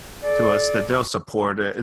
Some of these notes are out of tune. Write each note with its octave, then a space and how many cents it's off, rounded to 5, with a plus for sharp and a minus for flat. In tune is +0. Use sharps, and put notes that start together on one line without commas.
A4 -45 D5 +0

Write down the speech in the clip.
to us that they'll support it.